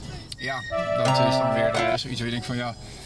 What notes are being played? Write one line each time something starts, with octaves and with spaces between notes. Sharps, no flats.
A#6
D5 E5
C3 A#5
E4 F4 F#5